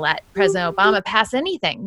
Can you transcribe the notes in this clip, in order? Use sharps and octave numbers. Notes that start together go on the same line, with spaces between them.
G4
G4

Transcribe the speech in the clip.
let President Obama pass anything.